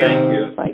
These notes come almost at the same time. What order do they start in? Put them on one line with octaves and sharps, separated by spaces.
D#3 C3 C4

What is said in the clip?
Thank you. Bye.